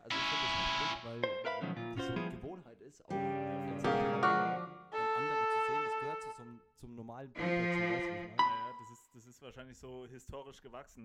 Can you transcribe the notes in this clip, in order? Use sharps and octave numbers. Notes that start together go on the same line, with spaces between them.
C#4 E4
C5
A#4 B4 E5 F5 B5
B2 D#3 F3 F#3 A3 C#4
A#2 F4
C#4 F4 F#4 C5
F3 G3 B3 E4 F4 G#4
G2 C#3 G3
B2 G#3 G4 A#4 F5
D3 F3 F#4 D6 F6
A4
F3
B5